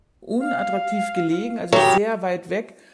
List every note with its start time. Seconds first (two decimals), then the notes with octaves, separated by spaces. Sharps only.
0.42 F5
1.72 C#3 F#3 G4